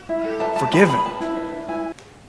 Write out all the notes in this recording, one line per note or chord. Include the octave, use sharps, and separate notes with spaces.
E4
A4
B4 A5
B4 A5
B4 B5
B4 B5
B4 A5
E4
B4
B4
E4 G#5